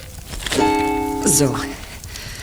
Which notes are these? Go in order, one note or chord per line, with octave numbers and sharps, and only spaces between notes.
C#4 D#4 G#4 A#4 F#5 A5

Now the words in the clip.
So.